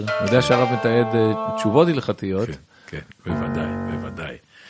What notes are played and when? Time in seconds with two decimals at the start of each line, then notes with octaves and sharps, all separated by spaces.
0.08 A3 D#5 F6
0.26 D4 D5
0.51 A#4 C5 G5
0.71 A3
3.29 F#1